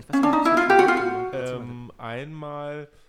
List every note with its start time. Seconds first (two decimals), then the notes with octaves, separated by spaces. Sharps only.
0.13 C#4
0.23 D4
0.33 D#4
0.45 E4
0.57 F4
0.70 G4
0.79 F#4
0.88 F4
0.97 F#4